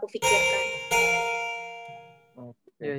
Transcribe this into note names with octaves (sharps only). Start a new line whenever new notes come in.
A#4 C5 G#5 A#5
A#4 F5 G#5